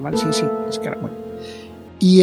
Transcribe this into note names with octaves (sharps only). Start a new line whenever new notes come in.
A3 A#3 A4 B4